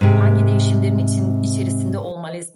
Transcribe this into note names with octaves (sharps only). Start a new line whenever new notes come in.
G#2 C3